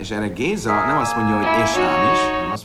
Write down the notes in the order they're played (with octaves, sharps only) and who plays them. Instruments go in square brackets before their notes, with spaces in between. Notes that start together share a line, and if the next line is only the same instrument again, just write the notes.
[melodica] G#4 A#4 E5
A#3 G#5 E6
[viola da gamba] E4
D#4 F#4 C#5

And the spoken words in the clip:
és erre Géza nem azt mondja, hogy és rám is, hanem azt